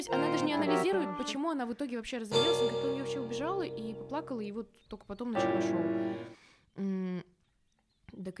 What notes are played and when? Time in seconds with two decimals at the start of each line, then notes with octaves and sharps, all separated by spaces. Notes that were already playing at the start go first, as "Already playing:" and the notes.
0.09 A#2 D#3 F4 A#4 C5 A#5
0.49 A2 G3 E4 G#4
0.66 F#4 G4 A#4 C#5 E5
0.90 D4
2.32 C2 F#2 A#3 C#4 A5 D6
5.35 G1 A#2 G3 C#4 E4 G4 C#5